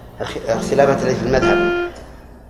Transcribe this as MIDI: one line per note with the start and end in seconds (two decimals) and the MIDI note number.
0.54 1.69 53
0.54 1.69 55
0.54 1.69 57
1.42 1.85 65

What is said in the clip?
اختلافات التي في المذهب